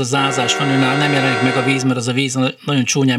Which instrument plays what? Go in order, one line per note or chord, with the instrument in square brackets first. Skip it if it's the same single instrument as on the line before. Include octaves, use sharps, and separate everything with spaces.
[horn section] G3 D#4 F#4 A#4 C#5 F5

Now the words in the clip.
a zázás van, őnál nem jelenik meg a víz, mert az a víz nagyon csúnyán